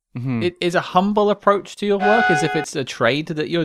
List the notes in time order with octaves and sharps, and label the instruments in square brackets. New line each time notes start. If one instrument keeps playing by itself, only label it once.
[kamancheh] G#4 [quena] F#5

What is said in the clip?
Mhm. It is a humble approach to your work, as if it's a trade that you're